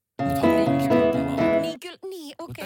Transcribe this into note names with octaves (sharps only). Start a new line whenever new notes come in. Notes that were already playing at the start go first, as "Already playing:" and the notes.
C#3
E3 G#3 B3 E4
C#3
E3 G#3 B3 E4
C#3
E3 G#3 B3 E4